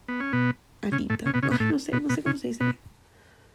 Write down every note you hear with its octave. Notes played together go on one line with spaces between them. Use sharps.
B3
C#4
B2 B3
C#3 C#4
A2 A3
C#3 C#4
B2 B3
C#3 C#4
B2 B3
A2 A3
B2 B3
B2 B3
C#3 C#4
B2 B3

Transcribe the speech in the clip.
a Anita, ay, no sé, no sé cómo se dice,